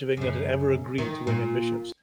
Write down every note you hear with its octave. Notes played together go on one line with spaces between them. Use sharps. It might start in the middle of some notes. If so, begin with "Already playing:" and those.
F#2 C#3
D#3
A#2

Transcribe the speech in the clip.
of England had ever agreed to women bishops.